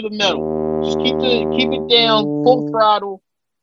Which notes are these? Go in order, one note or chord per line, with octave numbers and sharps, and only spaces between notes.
D#2
D3